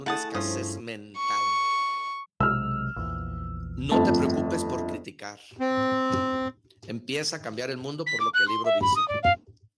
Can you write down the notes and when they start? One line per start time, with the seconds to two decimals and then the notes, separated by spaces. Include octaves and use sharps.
0.06 A3 E4 G#4 F#5 A5 D#6
0.35 G2 F3 C#4 D#6
1.18 C#6
2.40 B1 C3 G#3 E6 F6
2.96 A#1 E2
3.92 G1 F2 A3 C4 A5
5.60 C4
8.06 B6
8.20 D6
8.34 F#6
8.47 C6
8.65 E5
8.81 B5
8.96 D#6
9.08 D5
9.23 F5